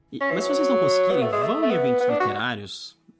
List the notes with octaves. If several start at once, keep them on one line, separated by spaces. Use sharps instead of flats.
C#4
E3
F#3
B3
A3
G#3
A3
A3
B3
B3
D4
F#4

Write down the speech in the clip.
E- mas se vocês não conseguirem, vão em eventos literários